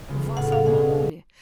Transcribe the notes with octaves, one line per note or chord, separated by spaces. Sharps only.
C#3 G#3 B3 F4
A2 G#3 C#4 F4 F#5
F5
B2 G#3 D4 G#4 F#5